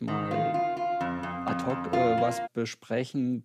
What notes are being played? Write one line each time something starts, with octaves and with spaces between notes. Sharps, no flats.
D#3
F4
F4
F4
F2
F2
F2
F2
F4
A#3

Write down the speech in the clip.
mal, ad hoc äh, was besprechen,